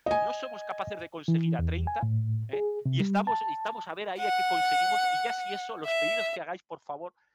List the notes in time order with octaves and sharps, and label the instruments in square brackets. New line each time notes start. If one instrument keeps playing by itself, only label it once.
[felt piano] D#5 G#5
[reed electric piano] E3
E2
G#5
A2
G#4
C3
G3
A5
[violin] F#5
E5